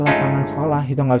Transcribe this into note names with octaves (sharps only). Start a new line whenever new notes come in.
G#3 A3 C#4 D#4 F4 A4